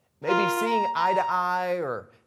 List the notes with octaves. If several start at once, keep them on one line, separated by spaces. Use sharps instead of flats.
F4 A#4
A#5
A#5